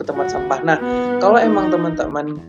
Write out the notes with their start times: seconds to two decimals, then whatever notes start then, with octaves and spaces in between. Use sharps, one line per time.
0.14 F#4
0.79 B3
1.42 D#4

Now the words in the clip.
ke tempat sampah. Nah, kalau emang teman-teman